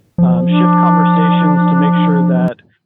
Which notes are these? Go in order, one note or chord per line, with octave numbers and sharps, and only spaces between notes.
F3
D4